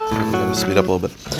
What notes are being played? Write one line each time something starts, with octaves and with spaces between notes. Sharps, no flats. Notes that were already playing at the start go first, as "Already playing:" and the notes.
Already playing: A4
A2
F#3 F#4
F#3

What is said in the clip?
I'm going to speed up a little bit.